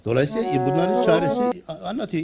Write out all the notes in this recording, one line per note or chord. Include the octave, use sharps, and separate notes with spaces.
A3
F#3
B3
A3
E4
C#4
A3
B3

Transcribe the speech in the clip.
Dolayısıyla e, bunların çaresi anlatıyor.